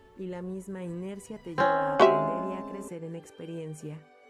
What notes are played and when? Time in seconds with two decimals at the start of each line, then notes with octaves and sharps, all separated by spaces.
1.58 C4 C#4
2.00 G#3 F#4 G4 E5